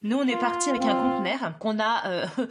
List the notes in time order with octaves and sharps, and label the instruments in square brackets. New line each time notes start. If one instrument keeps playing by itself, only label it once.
[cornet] F4
[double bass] C4 [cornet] F4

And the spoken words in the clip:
Nous, on est parti avec un conteneur qu'on a,